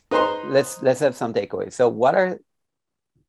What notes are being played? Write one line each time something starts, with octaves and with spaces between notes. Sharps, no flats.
D#4 B4 C5 A#5 C6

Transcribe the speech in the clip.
let's let's have some takeaways. So, what are